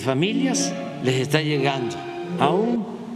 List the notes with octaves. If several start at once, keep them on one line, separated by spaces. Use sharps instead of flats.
F3 C#4 D4
C#5 D5 E5 F5 G#5
D3
F4 G5 D#6
F3 F#3 A4 B4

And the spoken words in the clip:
familias les está llegando aún